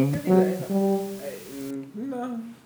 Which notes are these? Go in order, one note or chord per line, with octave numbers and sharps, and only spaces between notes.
F#3
G3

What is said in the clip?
Eh, no.